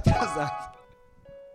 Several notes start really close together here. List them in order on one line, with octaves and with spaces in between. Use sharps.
E5 G#5 F#5 C#6 D#6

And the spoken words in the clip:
atrasado.